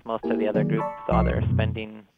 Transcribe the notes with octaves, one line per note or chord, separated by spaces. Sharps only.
A#3 E4 G4 A#4 G#5
D3 D#3 F#3 A#3 G#4 D5
D5 A5 B5 C#6 E6
C2 F3 D#5 C#6 C7
E2 G#2 B2
F#2 B2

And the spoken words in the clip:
most of the other groups saw their spending